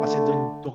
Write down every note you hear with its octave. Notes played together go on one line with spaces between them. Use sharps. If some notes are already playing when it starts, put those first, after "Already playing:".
Already playing: D3 A3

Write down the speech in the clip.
Kasi doon, doon